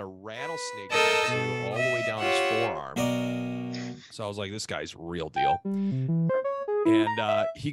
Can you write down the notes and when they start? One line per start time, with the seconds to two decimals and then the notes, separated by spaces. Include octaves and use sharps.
0.34 B4
0.90 A4 A#4 D#5 A5 E6 G6
1.27 B2 A4
1.71 D#5 E5
2.19 F4 G4 C#5 F#5 E6
2.96 B1 F#4 A#4 D5 D#5
5.36 G5
5.65 G3
5.92 C3
6.08 E3
6.29 C5
6.44 C#5
6.68 G#4
6.85 E4
7.06 A#5
7.28 E5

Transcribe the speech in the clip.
a rattlesnake tattoo all the way down his forearm. So I was like, this guy's real deal. And uh, he